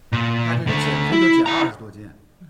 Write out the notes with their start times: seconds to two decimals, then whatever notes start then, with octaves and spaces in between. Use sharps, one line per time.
0.12 A#2
0.67 D3 A3
1.12 E4
1.46 E4 A#5